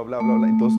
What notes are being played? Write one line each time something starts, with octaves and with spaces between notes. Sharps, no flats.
A3